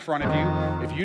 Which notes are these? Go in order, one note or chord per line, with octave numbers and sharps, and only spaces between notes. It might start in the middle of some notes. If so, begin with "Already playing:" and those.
F2 D#3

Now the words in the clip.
front of you. If you